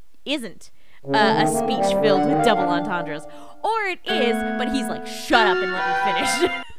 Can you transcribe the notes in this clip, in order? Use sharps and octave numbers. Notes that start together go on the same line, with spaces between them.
C#3
A3
D#3
A#3
C4
G3
D3
F#5
D#3
F5
D4
A3 B3 F#5 G#6
F#4 F6 A6
B4 G5
C4 F5